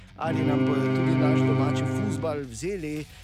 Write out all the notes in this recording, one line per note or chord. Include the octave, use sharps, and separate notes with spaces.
G#2 C3